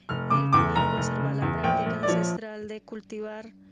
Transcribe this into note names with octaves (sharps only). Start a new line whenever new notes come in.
F1 F6
C#3 D6
E2 D6
F1 A#5
F1
C#3
E2
A#1 G5
A#1
D5
F3 C#5